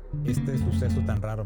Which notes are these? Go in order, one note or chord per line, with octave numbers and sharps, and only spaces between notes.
D3
B3
C#3 A#3
A3
F2
A3
F2 G#3
A3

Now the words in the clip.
este suceso tan raro?